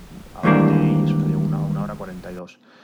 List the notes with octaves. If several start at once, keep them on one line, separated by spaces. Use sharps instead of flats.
D#2 G#2 E3 G3 A#3 D4